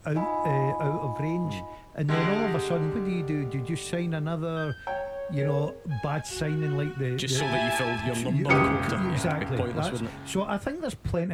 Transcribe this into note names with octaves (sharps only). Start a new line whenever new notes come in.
D#4 F4 D#5 G#5 B5
D3 G3 G#3
G6
C#5 G5
C4 G#4 A#4
G#5
F#4
E4 G4 E5 G#5 A5
F#1 C#2 G4 D#6 C#7